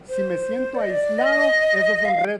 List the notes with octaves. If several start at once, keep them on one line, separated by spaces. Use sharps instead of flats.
C5
D5
D#5
D5
D#5
F5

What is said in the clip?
si me siento aislado, eso es un red